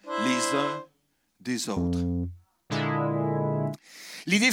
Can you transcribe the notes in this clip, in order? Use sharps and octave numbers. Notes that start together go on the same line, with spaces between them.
D4 E4 C5
F2
A#2 D3 G#3 E4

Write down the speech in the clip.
les uns des autres. L'idée